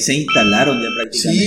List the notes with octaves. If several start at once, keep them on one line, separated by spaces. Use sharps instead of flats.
E6 D7 E7 G7